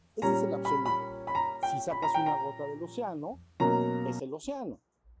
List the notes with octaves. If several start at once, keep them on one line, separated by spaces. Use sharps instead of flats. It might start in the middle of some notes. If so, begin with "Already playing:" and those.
A#2 G3 C#4 A#5
B5
B5
B5
A#5
G5
B5
A#5
G5
A#5
B2 F#3 A#3 C#4 A#5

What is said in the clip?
ese es el absoluto. Si sacas una gota del océano, es el océano.